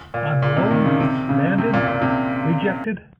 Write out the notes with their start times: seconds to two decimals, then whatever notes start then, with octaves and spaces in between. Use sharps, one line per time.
0.14 A#2
0.42 A#2
0.57 C3
0.71 D#3
0.86 C#3
1.00 C3
1.29 C#3
1.58 C3
1.73 A#2
1.88 A#2
2.02 C3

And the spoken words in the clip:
I'm alone, abandoned, rejected,